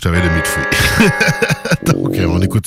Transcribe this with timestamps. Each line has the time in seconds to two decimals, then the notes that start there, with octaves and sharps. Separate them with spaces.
0.13 G#2 G3 C#5
1.82 F#1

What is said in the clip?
t'avais de fée. Donc, euh, on écoute